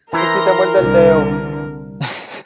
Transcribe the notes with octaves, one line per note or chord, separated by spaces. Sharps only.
E3 E4 A#4 C5 A#5 C6 A#6
C2 D3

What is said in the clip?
¿Y si te muerde el dedo?